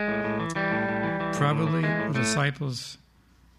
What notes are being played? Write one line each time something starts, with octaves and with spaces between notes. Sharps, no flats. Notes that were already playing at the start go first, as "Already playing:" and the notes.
Already playing: G#3
A2
A2
E3
E3 G3
A2
A2
E3
E3
A2
A2
E3
E3 G#3
A2
A2 A3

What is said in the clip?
Probably the disciples